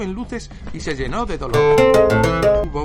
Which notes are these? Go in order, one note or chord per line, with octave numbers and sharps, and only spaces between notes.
D3
C4
G#3
A2
E3
G#3